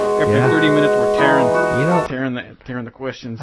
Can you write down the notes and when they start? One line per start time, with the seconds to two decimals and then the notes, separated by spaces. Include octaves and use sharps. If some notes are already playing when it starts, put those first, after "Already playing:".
Already playing: B2 G#3 D#4 F#4
0.44 B2 G#3 D#4 F#4
1.18 E3 B3 D#4
1.54 F#4
1.91 A4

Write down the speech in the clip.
After Yeah. 30 minutes, we're tearing You know, tearing the tearing the questions.